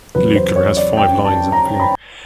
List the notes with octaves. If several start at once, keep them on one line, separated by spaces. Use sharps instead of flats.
E2 C#3 F#3 B4
C5
C#5
D5
G5
A5
A#5
B5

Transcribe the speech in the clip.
Luca. Who has five lines at the beginning.